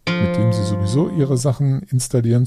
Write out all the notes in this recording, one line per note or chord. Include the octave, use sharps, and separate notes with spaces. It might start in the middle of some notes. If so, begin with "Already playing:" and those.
F3 F4